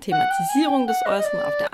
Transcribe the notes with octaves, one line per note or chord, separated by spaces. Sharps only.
F#5
G5
G#5
G5
F#5
D#5
D#5
D5